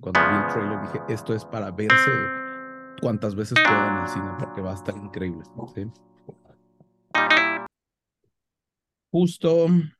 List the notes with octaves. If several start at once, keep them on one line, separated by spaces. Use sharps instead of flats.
E2 C#3 F3 G#3 B3
C4
D#4
A#2 F#3 D4
A#2 G3 D#4
D#4
E4